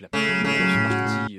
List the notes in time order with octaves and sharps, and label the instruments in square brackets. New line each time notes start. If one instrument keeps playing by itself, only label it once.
[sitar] C#3 [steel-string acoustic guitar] A3
[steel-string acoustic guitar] F#3
[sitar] C#3 [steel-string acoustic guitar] A3
[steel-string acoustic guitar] F#3
A2
F#4
A2